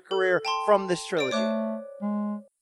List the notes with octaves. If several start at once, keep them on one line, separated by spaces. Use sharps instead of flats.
A4
G5 A5 C6
C5 D5 D7
A3 C#5 D6 F#6
G#3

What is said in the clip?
career from this trilogy?